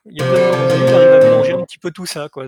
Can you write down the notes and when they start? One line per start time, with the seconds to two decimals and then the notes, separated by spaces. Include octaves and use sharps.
0.19 C3 F3
0.36 D3 G3
0.52 C3 F3
0.70 C3 F3
0.87 C3 F3
1.21 A#2